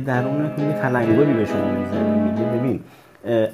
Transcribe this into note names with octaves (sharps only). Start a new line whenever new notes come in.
C3 G#3 C4
C3 G#3 C4
C3 E3 G#3 C4 E4
G#3 B3 C4 E4
G#3 A3 C4 E4
G#3 B3 C4 E4